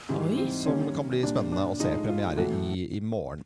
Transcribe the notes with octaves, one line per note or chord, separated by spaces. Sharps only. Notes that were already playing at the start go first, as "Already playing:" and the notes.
G#2 E3 G3
C4
C3 D#3 G3 A#3 C#4
A#2 G3 A#3 D4
D4
A2 F3 G#3 D#4
F4
A2 E3 A3 F#4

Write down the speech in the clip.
Oi! som kan bli spennende å se premiere i, i morgen.